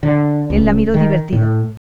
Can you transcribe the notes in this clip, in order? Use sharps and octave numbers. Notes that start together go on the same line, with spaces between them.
D3
C#2
D#3
A2